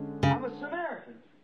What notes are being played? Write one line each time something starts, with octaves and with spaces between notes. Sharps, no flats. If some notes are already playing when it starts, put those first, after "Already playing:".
Already playing: D3 G#3 C#4
C#3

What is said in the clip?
I'm a Samaritan."